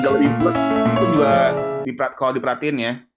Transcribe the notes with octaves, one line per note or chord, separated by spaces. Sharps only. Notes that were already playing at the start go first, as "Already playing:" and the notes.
Already playing: F5
A3
A#2
E4
C#4 E5
A3
E5
A#2
C#5
E4
A3 D5
F3 D5
C#3
C#3 E5